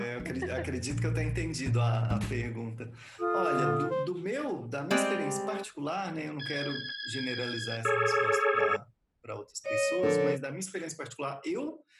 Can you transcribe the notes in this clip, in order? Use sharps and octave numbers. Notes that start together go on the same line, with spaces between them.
F2
A#1
A#2
G#2
A1
F4 A4 D#6
D3
C5
G3 G#3 C4 G4 D5
G#6
G#4 A4 C#5
C#5 D#5
D3 F3 A4 A#4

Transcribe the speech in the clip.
É, eu acredito, acredito, que eu tenha entendido a, a pergunta. Olha, do, do, meu, da minha experiência particular, né, eu não quero generalizar essa resposta para para outras pessoas, mas da minha experiência particular, eu